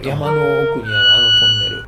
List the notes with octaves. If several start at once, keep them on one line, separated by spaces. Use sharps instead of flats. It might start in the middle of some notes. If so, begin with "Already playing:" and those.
A#4
F#6